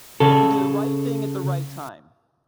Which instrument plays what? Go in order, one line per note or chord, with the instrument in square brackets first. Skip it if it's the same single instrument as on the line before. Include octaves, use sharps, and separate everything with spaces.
[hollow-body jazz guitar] C#3 A4